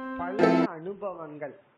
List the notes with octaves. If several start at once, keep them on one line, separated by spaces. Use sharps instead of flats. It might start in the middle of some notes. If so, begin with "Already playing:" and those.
Already playing: C4 C5
F3 C4 E4 A4